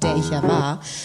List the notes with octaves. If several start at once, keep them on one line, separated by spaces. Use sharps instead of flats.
E2
C#3 F#3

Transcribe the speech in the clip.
der ich ja war.